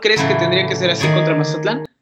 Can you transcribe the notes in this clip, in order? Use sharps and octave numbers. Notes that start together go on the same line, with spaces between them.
A2 C#3 E3 F#3
D#3 G#4 C#5 D5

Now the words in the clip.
¿Crees que tendría que ser así contra Mazatlán?